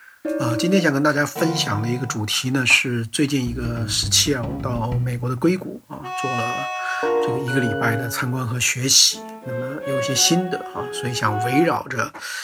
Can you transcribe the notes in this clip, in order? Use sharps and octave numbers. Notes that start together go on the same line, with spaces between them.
D#4 E4 C#5 D5
D3 D#3 F3 A#3 F4 B4
B1
E4
G#2
E3
G2
C3
C#2
A1
C4
B2
F#4
D#5
D4 F4 A#4 A#5
C#3 F#6
A3
C5
C#5
F#4
G#4
F#4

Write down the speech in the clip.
啊，今天想跟大家分享的一个主题呢，是最近一个时期啊，我到美国的硅谷啊，做了这个一个礼拜的参观和学习，那么有一些心得啊，所以想围绕着